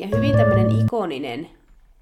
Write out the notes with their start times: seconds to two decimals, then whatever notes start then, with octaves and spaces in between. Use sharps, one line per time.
0.12 A2 C#5
0.33 A2 D5
0.54 A2